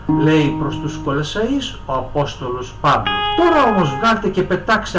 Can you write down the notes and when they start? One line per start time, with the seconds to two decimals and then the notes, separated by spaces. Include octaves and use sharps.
0.09 D#3
3.07 G#4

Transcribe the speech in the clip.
λέει προς τους Κολεσαείς ο Απόστολος Παύλος. Τώρα όμως βγάλτε και πετάξτε